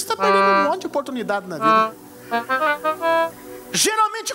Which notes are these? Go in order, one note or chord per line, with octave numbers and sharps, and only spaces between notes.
G3
A3
A#3
C4
D#4
D4
D#4
E4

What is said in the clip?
está perdendo um monte de oportunidade na vida. Geralmente